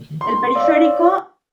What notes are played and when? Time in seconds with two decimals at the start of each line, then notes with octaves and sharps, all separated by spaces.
0.21 C6
0.55 C#5 D5 F5 E6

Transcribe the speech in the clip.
El periférico,